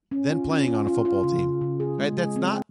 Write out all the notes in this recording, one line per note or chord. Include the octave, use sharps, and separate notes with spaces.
C#4
F4
C#4
F4
F4
F4
C#3
C#3
C#3
G#4
G#3
G#4
C4